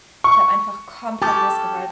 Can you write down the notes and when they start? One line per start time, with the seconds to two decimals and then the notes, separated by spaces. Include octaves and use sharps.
0.24 C#6
1.22 C#4 G4 A4 A5